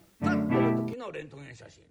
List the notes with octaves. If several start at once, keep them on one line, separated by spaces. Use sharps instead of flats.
F#2 D3 A3
B2 A3 E4 G4